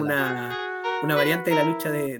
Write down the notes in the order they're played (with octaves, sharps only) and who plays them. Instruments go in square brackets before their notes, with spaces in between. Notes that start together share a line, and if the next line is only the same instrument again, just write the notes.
[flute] F#4 [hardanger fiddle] G#4
[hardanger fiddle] G#4
A#4
B4
[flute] E4 [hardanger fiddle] A#4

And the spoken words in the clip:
una, una variante de la lucha de,